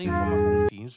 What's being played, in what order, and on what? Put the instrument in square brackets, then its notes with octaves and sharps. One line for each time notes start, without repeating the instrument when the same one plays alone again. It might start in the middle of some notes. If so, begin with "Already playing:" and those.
[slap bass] E2 G2 [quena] F4
[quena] G#4